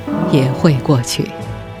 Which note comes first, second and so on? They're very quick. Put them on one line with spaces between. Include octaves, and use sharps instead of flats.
D4 G#3 E3 F#3